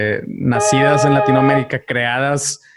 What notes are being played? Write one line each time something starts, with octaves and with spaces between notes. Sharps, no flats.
G#4 D#5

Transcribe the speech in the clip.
nacidas en Latinoamérica, creadas,